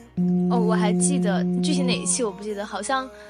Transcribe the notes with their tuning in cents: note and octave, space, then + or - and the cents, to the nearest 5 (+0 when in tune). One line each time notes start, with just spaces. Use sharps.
F3 +40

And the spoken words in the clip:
哦，我还记得具体哪一期我不记得，好像